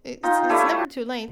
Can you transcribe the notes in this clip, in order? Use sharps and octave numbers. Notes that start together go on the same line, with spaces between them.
D#4 F4 G5
G3 A3 E4 C#5